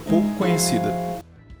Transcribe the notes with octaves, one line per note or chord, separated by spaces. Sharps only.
G#3 D#4 E4
F3 E4 F#4 G#4 F5